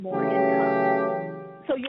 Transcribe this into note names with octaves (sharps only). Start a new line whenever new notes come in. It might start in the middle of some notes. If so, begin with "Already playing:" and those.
C#3 E3 F#3 A3 C#4 G4